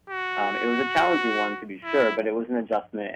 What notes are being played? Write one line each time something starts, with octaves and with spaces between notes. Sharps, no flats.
F#4
E4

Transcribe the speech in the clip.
Um, it was a challenging one to be sure, but it was an adjustment.